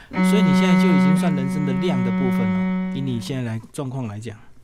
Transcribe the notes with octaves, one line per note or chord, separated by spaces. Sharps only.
F#3
F#3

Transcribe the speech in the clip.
所以你现在就已经算人生的亮的部分了，以你现在来状况来讲。